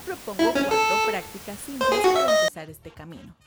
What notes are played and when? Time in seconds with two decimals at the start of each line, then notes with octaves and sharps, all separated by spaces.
0.39 E4
0.55 C#4
0.71 A4
1.81 C5
1.92 G#4
2.04 F#4
2.16 E5
2.28 D#5